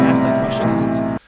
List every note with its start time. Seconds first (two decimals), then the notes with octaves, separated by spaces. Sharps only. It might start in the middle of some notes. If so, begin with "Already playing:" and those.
Already playing: B1 A2 C3 G3 B3 E4
0.60 B1 A2 E3